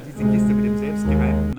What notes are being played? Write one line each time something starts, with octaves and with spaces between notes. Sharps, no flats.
D2 C3 G#3
D#2